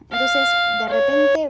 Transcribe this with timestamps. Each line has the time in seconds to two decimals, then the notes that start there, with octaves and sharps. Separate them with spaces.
0.12 F5
0.88 C#5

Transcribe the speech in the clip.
Entonces, de repente